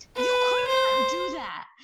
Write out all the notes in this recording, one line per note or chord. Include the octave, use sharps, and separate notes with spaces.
B4
C5